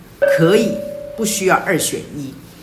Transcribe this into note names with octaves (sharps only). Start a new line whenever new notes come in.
C#5 D5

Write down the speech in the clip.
可以不需要二选一，